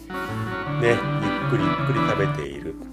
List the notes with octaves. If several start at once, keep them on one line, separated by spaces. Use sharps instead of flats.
F#3 C#4
A2
F#3 C#4
D3
G3 B3 D4
D3
G3 B3 D4
C#3
E3 B3 D4
C#3
E3 B3 D4
D3